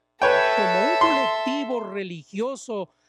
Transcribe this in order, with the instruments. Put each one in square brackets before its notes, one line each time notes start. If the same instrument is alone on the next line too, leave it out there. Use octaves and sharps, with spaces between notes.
[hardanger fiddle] A4 E5 [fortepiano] B4 C#5 G5
[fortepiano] C6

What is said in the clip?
como un colectivo religioso